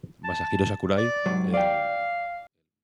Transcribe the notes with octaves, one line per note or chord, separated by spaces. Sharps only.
A5
D5
C2 G#2 F#3
D5 F5 G5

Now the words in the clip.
Masahiro Sakurai, el